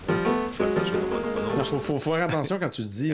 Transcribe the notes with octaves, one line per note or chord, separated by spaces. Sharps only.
F3 G3
A3 B3
F#3 G#3
F3 G3
F#3 G#3
G#3 A#3
G#3 A#3
G#3 A#3
G3 A3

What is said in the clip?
Il faut faire attention comment on le Il prononce. faut, faut, faut faire attention quand tu le dis.